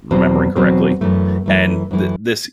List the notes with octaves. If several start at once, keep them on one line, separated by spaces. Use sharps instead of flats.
E2 B2 F#3 C4
E2 B2 F#3 C4
F#2 E3 A3
F#2 E3 A3
F#2 E3 A3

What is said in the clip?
remembering correctly. And th- this,